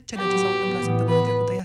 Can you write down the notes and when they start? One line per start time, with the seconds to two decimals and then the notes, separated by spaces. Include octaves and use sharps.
0.17 A2 F#3 B3 G4
0.79 A2 E3 B3
1.09 B4